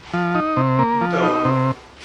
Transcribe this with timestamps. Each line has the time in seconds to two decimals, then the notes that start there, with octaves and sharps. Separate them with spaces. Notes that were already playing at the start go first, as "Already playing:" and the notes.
0.13 F3
0.35 D#4
0.57 C3
0.79 A#3
1.01 F3
1.23 D#4
1.45 C3